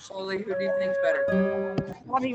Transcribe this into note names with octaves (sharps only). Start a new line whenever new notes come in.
C#5
G3 D#5